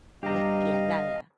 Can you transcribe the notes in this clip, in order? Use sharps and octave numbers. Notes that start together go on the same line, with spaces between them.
G2 G4 D#5 F5 A#5